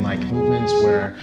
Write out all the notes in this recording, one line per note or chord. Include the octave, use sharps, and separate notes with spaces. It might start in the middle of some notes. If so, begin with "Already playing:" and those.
Already playing: E2 B2 F#3
G#4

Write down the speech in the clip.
like movements where